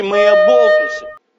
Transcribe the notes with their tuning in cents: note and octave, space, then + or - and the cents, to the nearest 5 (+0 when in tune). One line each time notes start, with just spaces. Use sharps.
D#5 -25